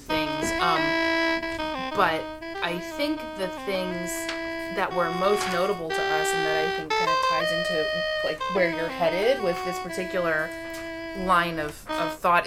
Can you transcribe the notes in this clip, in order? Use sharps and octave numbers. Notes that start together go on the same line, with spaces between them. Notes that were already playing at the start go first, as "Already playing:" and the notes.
D#4
D#4
E4
F#4
E4
E4
D#4
C4
D#4
E4
G4
D#4
E4
D#4
D#4
D#4
C4
D#4
E4
F#4
G4
A4
C5
C5
D#5
D#5
C5
E4
D#4
C4
D#4
G4
F#4
E4
D#4